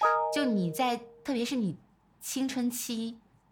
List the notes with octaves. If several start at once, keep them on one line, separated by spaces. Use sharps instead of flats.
A#4 D#5 G#5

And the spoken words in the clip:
就你在，特别是你青春期，